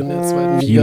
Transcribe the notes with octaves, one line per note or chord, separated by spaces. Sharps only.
F3